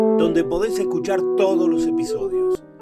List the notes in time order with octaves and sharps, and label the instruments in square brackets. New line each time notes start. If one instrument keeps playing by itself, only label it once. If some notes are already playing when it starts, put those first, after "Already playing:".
Already playing: [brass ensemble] A3 [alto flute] G4
[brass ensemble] B3
[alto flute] F#4
E4
F#4
E4
A4
G4
F#4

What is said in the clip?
donde podés escuchar todos los episodios.